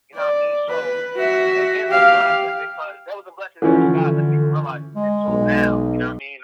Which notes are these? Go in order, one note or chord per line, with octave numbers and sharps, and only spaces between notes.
D5
B4
F#4 E5
G4 F5
D3 E3 F3 C#4
G#3
B1